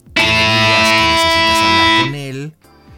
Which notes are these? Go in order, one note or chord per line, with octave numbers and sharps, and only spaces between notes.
E4 A5